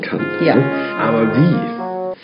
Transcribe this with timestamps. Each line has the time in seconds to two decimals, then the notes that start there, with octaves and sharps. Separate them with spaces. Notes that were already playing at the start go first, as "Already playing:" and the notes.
0.17 G#2 F4
0.43 C#4
0.71 G#3
0.98 D#3
1.25 F2
1.52 A#3
1.79 F#3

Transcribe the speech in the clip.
kann. Ja. Ne? Aber wie?